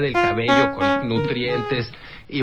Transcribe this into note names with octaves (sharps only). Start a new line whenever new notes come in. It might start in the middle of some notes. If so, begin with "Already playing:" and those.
F4
C#4
C#4
A#4
G#4